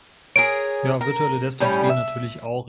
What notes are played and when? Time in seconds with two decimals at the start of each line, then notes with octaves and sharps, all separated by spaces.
0.36 G#4 A#4 C#5 D7
1.01 A#4
1.60 A2 G3 C#4
1.90 E5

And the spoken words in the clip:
Ja, virtuelle Desktops gehen natürlich auch.